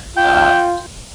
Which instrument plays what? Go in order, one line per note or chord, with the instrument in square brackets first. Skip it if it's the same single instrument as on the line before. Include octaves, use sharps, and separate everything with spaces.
[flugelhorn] F4 [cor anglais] G5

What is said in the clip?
uh,